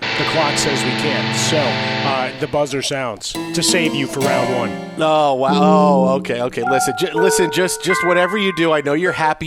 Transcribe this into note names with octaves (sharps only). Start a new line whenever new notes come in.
C2 A2
E3
A#3
C5
B2 F3 G3 C#4 F4 G4
F#3 D#4 G#4
F#5 G5 F6
A4 A#5 F#6
C6 D6 F#6 G6 B6 C7
B4 F6